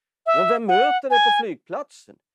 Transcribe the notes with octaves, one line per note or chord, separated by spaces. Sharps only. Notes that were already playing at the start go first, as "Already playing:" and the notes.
E5
F#5
G#5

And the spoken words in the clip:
Men vem möter dig på flygplatsen?